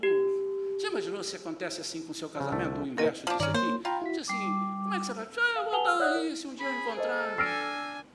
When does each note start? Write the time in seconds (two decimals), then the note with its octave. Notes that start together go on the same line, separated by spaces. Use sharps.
0.03 G4
2.36 C#3 F3
2.52 C2 D3 A3
2.97 A#3 F4 F#4 A#4 D#5 G#5
3.27 F3 D4
3.40 G2 D#3 C#4 D5 A#5
3.54 A#3 C5 C#5
3.85 F4 G5 A#5 B5
4.02 E4 F#4 B6
4.28 G3 D6
5.56 F5
5.72 B4 F#5 G#5 A5 F7 G7
5.86 E6
5.99 C#5 D5 E5 F#5 D#6 F#6
6.15 A#4
6.60 G#4 B5
6.97 A4 C5 D#5
7.38 D4 G#5 E6 F6 A#6 C7 D7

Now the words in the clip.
novo. Você imaginou se acontece assim com o seu casamento, o inverso disso aqui? Diz assim, como é que você vai? Ah, eu vou andar aí, se um dia eu encontrar